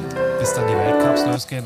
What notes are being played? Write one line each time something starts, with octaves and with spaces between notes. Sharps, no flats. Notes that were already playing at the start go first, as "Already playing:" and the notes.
Already playing: E2 C3 G3
C5
C5
B4
A4
F#4
D4
E4
F#4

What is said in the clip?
bis dann die Weltcups losgehen.